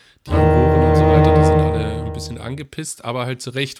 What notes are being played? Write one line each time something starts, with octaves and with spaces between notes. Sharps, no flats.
E2 D#3